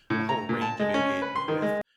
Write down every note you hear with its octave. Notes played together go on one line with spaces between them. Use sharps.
A2
A#5
A#2
A5
G#3
C#4
B4
C6
D#3
G#3